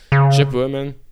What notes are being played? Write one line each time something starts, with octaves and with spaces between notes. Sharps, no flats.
C#3